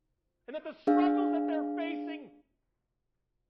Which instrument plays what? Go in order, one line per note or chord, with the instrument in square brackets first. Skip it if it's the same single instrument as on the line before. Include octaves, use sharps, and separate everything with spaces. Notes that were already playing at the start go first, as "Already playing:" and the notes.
[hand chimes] D4 G#4 F5